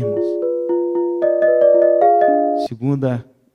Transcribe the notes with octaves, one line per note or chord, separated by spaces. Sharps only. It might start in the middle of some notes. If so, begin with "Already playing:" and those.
Already playing: F4 G#4 D5
F4
B4
F4
F4
D5 D#5
D#5
B4
D5
F4
D#5
G#4 F5
D#5
D4